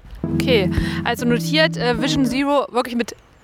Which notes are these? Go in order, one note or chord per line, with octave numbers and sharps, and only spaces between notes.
F2 D#3 F3 G#3 B3 E4
E3 D4
D#3 A#3 B3 D#4
C4 D4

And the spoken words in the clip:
Okay, also notiert äh, Vision Zero wirklich mit